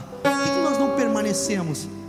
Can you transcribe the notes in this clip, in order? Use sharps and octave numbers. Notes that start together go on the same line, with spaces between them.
C#4